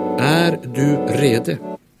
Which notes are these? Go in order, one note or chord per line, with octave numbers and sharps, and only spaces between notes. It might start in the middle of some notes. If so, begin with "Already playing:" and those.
Already playing: G#2 F#3 B3 D4 A4
G#2 F#3 B3 D4 A4
F#3 A3 D4